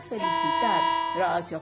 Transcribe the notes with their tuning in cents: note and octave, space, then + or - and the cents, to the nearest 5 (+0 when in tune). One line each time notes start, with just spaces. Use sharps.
E4 +0 A#5 +40